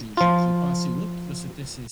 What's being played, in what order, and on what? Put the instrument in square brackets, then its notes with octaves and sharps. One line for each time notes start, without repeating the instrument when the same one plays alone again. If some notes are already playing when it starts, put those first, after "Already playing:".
[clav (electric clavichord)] F3 F4